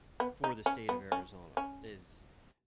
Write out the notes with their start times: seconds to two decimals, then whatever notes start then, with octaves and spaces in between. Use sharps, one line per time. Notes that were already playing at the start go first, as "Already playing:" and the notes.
0.20 B3
0.44 D#4
0.66 C#4
0.89 B3
1.12 C#4
1.57 C#4